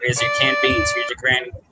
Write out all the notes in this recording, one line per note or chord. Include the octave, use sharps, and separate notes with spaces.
D5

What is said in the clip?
Here's your canned beans. Here's your grand